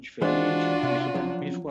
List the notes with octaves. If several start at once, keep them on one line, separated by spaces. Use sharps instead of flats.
E3 G#3 D4 F4 F#4 C5
C3
F3 F#3